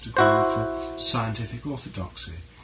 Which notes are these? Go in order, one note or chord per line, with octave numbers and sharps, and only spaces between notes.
E4 F#4 C5